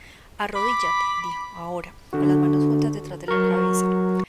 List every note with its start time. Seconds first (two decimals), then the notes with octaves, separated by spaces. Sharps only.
0.55 B5 D6
2.13 D3 F#4
3.28 F#3 A#4 C#6